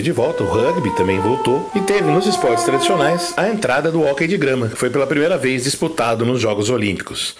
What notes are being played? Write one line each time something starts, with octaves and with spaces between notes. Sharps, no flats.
B4
A#4
A4
G4
F#4
F4